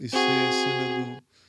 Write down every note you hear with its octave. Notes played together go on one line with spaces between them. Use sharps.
C4 F#4 G#4